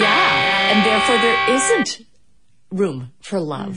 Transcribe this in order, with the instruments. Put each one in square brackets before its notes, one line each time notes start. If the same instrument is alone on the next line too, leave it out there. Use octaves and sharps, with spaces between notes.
[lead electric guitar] G4 C#5